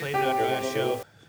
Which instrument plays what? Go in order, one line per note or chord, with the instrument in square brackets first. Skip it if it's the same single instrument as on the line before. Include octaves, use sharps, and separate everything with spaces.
[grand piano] G4
[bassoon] C3
A2
C3
C3
A2
B2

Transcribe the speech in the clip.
played it on your last show.